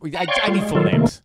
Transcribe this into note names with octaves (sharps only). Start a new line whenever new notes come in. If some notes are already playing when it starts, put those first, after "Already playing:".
F#5 A#5
C#5 D5 F5 G5 C6 C#6
G3 F4
G#3
D#3 F#3 F4 A4
C3 D#3 A3 A#3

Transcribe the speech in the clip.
I, I need full names.